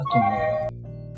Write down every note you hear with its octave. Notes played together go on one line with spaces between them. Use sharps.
C#6
F5
G5
D#5